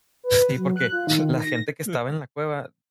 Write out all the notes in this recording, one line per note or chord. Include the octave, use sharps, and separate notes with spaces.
B4
F#3
F#6
F4
D#3
A#6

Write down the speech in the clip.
Sí, porque la gente que estaba en la cueva